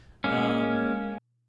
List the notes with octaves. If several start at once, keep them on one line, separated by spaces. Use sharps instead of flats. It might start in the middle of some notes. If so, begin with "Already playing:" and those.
G#3 A#3 C#4